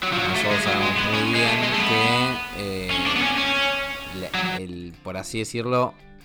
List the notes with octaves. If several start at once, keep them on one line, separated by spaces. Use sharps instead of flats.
F#3
F3
F#3
A3
G#3
F#3
G#3
B3
C#4
G#3
A3
G#3
A3
B3
C#4
D4
B3
C#4
C#4
F#3